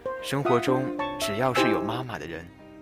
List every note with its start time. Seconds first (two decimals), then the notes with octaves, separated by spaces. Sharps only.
0.06 C5
0.45 F4 E5 F#5 D#6
0.67 D4 C5
0.99 C#5 A5 C#6
1.22 E5 E6
1.56 D#4 E4 G4 C5 G#5 E6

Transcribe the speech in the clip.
生活中只要是有妈妈的人，